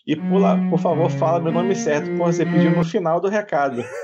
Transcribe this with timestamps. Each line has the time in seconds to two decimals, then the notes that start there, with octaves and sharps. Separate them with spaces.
0.15 F#3
0.87 C#3
1.45 A#3
1.95 F3
2.42 F3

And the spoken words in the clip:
E, por, por favor, fala meu nome certo. Por você pediu no final do recado.